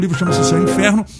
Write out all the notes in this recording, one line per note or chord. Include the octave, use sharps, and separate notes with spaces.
F6
G#2 F3 G#3 C4 F4 D#6
F3 G#3 C4 F4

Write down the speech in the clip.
livro chama-se O Céu e o Inferno